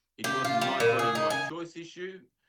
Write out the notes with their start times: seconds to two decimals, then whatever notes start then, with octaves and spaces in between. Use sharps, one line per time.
0.24 G4
0.45 F4
0.61 G3
0.80 A#2
0.99 G#4
1.15 D#4
1.30 G#5